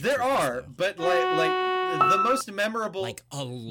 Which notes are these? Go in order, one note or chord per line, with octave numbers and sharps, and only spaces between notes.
F#4
E6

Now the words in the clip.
There Troopers, are, though. but like like the most memorable like a lot.